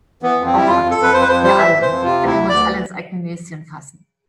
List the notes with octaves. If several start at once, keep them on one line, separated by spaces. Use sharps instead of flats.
E3 B3
F2
C4
G3 E4
F2 F4
F2
A4
F2 B4
F2 C5
B4
F2 C5
G3 C5
E3 E5
E3
C5
F2
C3 F4
D2
E4
D2
D2 D5
E3